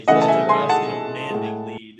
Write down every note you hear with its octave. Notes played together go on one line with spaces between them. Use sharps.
C#3 E3 A3 D#5 F#5
A5
E5 G#5
G#5 C6
F#5 A5
A2 G#3